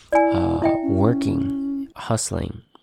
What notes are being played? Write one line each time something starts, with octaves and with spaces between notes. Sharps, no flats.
E4 D5 G#5
E4 D#5 E5 G5
C#4